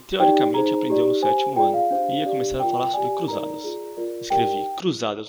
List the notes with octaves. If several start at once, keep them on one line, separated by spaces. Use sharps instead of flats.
D#4 G4 D5 G5
D#4 G#4 C5 A#5
D#4 G4 D5
G4 C5 G#5
F4 G#4 D5 G5
F5
D4 G4 C5
D4 G4 D5
F4 A#4 D5 G5
G5
G5
G4 D5 G#5
D#4 A#4 D5 A#5
F4 G#4 D5
F4 A#4 D5
D#4 G4 A#4 D5 G5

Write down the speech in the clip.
teoricamente aprendeu no sétimo ano e ia começar a falar sobre cruzadas. Escrevi cruzadas